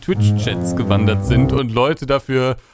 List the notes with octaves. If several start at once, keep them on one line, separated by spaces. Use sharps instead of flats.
G#2
F2
G2
C2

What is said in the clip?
Twitch-Chats gewandert sind und Leute dafür